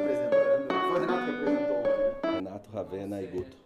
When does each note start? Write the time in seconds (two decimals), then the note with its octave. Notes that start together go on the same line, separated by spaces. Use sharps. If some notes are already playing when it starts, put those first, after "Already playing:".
Already playing: D4
0.32 C#5
0.70 F#4
1.08 B3
1.47 D4
1.85 C#5
2.23 E4